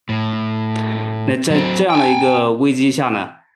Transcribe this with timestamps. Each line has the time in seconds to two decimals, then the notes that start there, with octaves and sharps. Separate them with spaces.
0.09 A2
1.51 F#3 C4
1.90 G5 G#5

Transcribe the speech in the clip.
那在这样的一个危机下呢，